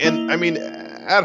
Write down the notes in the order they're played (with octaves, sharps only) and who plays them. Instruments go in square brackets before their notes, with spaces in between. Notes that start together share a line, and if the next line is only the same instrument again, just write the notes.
[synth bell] A#3 E4 D#5 F7 G7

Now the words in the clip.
And I mean, at